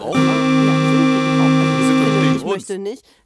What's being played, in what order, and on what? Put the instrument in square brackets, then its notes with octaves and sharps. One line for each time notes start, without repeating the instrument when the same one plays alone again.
[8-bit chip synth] D#3 C4 D6